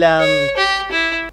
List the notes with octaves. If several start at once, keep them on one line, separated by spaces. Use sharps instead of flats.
C#5
G4
E4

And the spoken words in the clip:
Um,